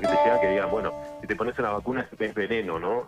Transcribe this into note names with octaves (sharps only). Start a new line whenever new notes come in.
D4 E5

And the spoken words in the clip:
que te llegan que digan, bueno, si te pones una vacuna es veneno, ¿no?